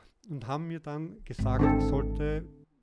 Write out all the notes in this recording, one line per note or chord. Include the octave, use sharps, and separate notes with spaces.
G#1
D3 C4 A4